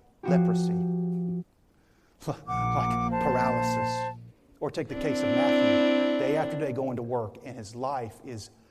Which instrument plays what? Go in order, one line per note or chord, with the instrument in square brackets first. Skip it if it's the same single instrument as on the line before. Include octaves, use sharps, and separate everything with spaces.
[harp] F3 F#4 G4
[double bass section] A#1 A#3 [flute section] F#5 D6
[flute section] C5 A5
[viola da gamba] C4 D4 E4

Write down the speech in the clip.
leprosy, like paralysis. Or take the case of Matthew, day after day going to work, and his life is